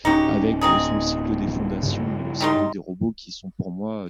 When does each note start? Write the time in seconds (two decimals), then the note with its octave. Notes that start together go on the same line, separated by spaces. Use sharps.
0.05 D1 C#4 D#4 F#4 G4
0.61 C4 D#4 G#4
1.83 G2 C#3
2.41 G3 D#4 C6